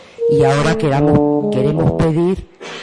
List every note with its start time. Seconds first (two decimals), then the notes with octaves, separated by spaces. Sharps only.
0.20 A#4
0.58 A3
0.94 D3
1.41 G#3
1.74 E2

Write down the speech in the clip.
y ahora queremos pedir